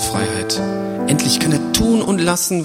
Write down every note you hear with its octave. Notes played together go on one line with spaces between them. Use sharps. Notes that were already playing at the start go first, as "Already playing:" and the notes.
Already playing: A2 G5
A2
G3 D5
B3
E3 D5
E3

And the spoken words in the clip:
Freiheit. Endlich kann er tun und lassen,